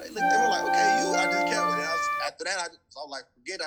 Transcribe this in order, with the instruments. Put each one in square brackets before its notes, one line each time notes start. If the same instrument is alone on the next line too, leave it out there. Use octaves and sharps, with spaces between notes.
[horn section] F3 D4 G5
G5
F5
D5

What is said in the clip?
They looked at me like, okay, you. I just kept it. And I was, after that, I, just, I was like, forget it.